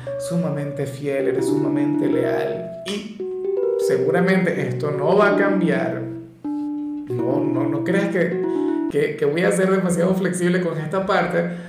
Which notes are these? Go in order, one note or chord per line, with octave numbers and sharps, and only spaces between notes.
C#5
G4
F#4
E4
D4
E4
D4
E4
F#4
A#4
E5
F#4
F#4
G4
B4
A#4
G4
F#4
F#4
G4
F#4
E4
D4
E4
D4
F#4
E4
D4
E4
E4
F#4
E4
D4
E4